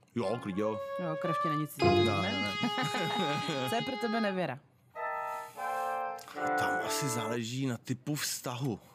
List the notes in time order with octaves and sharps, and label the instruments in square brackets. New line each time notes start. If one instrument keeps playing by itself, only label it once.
[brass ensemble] F2 C#4 F4
C#5
[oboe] D5
[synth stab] G2 F4 D#7 [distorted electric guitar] G#4
[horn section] A#4 D#5 E5 G5 A5
A#3 A4 C5 D5 G5 G#5
G2 D3 F3 G3 F#5
D4 E4 A4